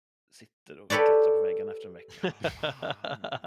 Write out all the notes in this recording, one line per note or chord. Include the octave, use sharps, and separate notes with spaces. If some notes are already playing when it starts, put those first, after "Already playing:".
G4 A4 B4 C#5 D5